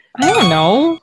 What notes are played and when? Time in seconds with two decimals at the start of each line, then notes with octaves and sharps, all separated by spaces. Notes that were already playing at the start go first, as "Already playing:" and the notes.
0.22 F#5
0.28 D6
0.35 D#6
0.41 C#6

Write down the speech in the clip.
I don't know.